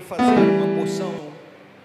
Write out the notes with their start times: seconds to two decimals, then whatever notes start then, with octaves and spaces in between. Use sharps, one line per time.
0.19 B3
0.28 A3
0.36 E3 G3